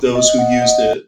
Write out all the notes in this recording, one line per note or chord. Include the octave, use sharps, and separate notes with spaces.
D#5
F#5
D#5